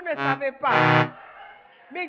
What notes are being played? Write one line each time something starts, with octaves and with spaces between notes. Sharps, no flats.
C#3
B2 D#3